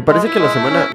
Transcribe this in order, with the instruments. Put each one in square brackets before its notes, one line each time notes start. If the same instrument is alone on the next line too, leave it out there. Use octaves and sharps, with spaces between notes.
[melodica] G#3
[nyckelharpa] E4
[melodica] G#3
A3
C#4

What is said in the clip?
parece que la semana,